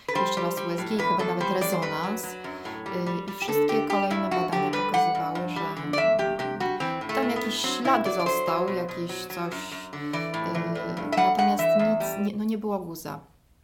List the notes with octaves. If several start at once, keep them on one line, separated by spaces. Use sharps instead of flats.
B4
G3 C5
G3
G3
A2
E2 B4
E2 A4
G3 C5
E2 D5
C5
F#2 B4
F#3
F#3
F#2
A2
G3
G3
G3
G4
D3 A4
D3 G4
G3 G4
G2 E4
F#2 F#4
D3 G4
G3 B4
G3 F#5
G2
G2
G3
D3
D5
E2 E5
E2 G4
C3 G4
G3 F#4
E3 C4
A2
A3
A2
B3
A2
F#3 C4
B2 E4
F#3 D5
D5
F#3 C5
F#3
B2
B2
F#3
F#3
F#2
F#2
D3
E3 D5
A2
E3
A2
G2
E5
G3 F#5
G2 F#5
E3 E5
E2
G3